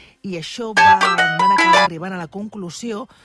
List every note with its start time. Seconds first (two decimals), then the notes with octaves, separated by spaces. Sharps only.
0.77 G4 C#5 G#5 A5
1.01 G4 D6 E6
1.18 D#5 F#5
1.39 B5
1.58 E4 B5
1.73 D5 F5 G#5 B5